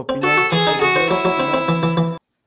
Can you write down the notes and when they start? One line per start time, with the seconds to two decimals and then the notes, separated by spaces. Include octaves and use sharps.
0.09 C4
0.23 F#4 A4
0.37 F#4
0.52 E3 G#4
0.67 D#4
0.81 F#4 G#4
0.96 C5
1.10 F#3 E4
1.25 F#3
1.39 C4
1.54 C4
1.68 E3
1.83 E3
1.97 E3